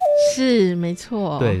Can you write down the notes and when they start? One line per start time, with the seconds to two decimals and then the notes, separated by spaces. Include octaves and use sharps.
0.01 F#5
0.06 D5